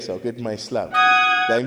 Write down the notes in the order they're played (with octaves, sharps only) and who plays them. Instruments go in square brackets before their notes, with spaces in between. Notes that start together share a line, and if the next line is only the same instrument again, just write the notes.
[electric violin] F#5 G#6 [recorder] D#6